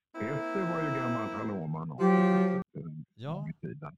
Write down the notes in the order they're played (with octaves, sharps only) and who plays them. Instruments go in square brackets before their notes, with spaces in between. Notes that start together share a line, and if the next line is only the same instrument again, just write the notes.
[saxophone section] A#3 C4 E4
[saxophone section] F3 [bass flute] F#3 [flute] G4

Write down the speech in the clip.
Peter var ju gammal hallåman också, som sagt, en Ja.